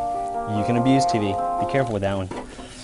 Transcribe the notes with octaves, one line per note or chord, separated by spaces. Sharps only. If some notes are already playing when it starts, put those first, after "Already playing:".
Already playing: A#3 D4
G4
A#3
C4
F3
F3
G#3
C4
F3